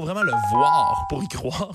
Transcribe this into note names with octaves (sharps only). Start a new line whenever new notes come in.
F6
G#5
G#5
B5
G5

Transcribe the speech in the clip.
vraiment le voir pour y croire,